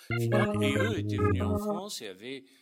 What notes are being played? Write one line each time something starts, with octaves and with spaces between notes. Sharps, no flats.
A#2 F5
G#3 C#5
G#2
G#2 C5
G#2
F#2 G#4
G#3